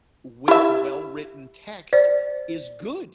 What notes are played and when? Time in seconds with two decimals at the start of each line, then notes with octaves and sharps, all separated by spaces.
0.48 E4 G4 E5
1.93 C5 D5